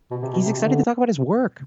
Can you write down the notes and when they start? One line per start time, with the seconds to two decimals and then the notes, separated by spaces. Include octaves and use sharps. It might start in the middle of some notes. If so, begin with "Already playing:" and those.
0.11 B2
0.22 C3
0.33 B2
0.45 C3
0.57 D3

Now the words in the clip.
he's excited to talk about his work.